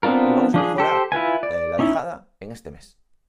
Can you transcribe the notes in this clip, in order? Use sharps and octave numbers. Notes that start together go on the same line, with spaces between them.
B3 C4 D4 F4 A#4
F3 D4 G#4
G4 A4 C5 G5
E4 F4 B4 G#5
D5
C#4 D#4 E4